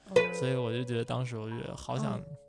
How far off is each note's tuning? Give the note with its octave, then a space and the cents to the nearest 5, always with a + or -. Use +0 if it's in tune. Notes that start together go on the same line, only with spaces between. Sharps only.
B4 -5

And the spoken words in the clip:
所以我就觉得当时我觉得好想